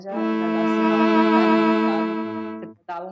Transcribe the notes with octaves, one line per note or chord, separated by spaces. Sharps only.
A3 E4